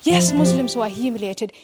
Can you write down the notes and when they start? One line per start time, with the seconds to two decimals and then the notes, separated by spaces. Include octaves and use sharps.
0.10 F3
0.19 E4
0.28 D4
0.37 F3
0.46 G4